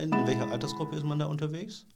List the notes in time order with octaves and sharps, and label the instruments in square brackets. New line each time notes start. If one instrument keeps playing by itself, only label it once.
[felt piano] G#3 E4 F#5 B5 A6 E7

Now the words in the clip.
In welcher Altersgruppe ist man da unterwegs?